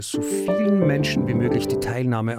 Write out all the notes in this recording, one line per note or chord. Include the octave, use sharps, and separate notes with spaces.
D4 A4
G3
G3 D5
G3
D2 C5
D2
G2
G2
A4
D4 G4
C3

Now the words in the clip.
so vielen Menschen wie möglich die Teilnahme